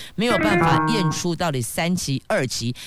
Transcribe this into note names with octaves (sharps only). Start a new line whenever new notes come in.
E4
D#4
F4
E3
D#3